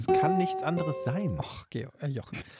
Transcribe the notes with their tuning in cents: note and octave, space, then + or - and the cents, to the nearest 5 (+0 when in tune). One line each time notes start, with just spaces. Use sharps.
F#4 +45
C5 +20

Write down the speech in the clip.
das kann nichts anderes sein. Ach, Georg, äh, Jochen.